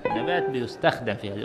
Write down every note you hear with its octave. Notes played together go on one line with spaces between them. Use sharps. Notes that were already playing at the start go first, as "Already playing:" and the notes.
B4
G#5
E4
G4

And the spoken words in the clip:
نبات بيستخدم في هذه.